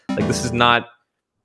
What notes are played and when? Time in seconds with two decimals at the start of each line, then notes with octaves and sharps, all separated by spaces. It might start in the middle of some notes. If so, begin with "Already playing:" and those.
0.09 G3 C4
0.20 E2 D3 E3 G3 A3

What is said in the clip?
like this is not